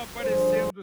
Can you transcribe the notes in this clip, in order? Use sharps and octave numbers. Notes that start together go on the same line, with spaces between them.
G2 D3 F3 G#4 C5